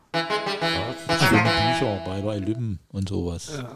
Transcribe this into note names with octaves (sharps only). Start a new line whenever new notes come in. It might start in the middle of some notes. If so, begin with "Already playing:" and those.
E3
G#3
G3
E3
E3
F#3
F3
E3